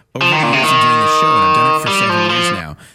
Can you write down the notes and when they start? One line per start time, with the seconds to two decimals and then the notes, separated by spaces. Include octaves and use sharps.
0.22 F3
0.32 D#3
0.43 A#2
0.53 C3
0.63 D#3
1.88 G3
2.09 F3
2.30 F3